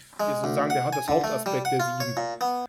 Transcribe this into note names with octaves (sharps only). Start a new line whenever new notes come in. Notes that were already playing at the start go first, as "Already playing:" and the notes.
G#3
D2
F#5
G#5
D3
A3
G3
F#5
F4
C#5
A#2
B3